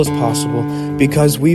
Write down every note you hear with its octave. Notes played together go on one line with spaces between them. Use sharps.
D3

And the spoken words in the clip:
as possible because we